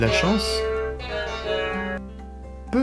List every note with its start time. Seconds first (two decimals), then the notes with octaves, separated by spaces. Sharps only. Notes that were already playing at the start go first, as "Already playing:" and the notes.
0.06 F#3 G#3
0.23 G3 A3
0.99 B3
1.08 G#3 A#3
1.26 G3 A3
1.43 F#3 G#3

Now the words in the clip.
la chance peut